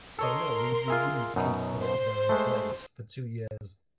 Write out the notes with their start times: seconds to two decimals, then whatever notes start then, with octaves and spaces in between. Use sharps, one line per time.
0.19 A4 A#4 C#5 D#5 C6
0.88 F4 G#4 E5
1.36 F#2 B2 D#4
1.80 C5
2.29 G#3 A3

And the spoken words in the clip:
So no, we, we wouldn't keep the lockdown in place for two years